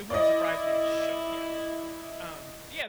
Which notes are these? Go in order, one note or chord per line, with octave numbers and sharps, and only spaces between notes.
E4 D5 D#5